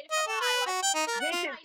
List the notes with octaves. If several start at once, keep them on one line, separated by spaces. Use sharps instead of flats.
D#5
A4
B4
F#4
G5
D#4
A#4
F#5
F4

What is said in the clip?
Ele falou, ah, eu acho que não foi nada Gente, demais.